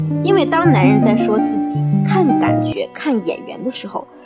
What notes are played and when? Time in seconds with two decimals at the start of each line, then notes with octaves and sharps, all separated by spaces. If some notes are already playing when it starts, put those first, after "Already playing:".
Already playing: D#3
0.10 D4
0.29 F4
0.48 F4
0.65 D3 G5
0.77 G#5
0.83 C4
0.89 G5
1.02 A#3 D#5
1.19 F4 F5
1.38 D4 G5
1.56 D4
1.75 D3
1.93 G3
2.11 G3 G#5
2.29 D#4 G5
2.44 F5
2.47 A#2 D#5